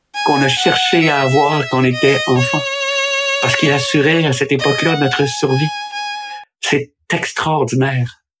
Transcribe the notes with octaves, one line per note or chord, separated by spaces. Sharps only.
G#5
F#5
E5
D#5
C#5
D#5
F#5
G#5
G#5
G#5